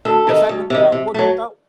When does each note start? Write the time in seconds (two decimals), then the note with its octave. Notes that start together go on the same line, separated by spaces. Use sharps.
0.05 D2 A4
0.27 C3 D#3
0.49 D2
0.70 C3 D#3
0.92 C3
1.14 F#3 A3